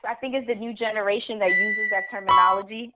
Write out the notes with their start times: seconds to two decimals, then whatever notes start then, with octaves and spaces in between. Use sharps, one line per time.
1.48 B6
2.29 B5 C#6 E6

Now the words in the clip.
I think it's the new generation that uses that terminology.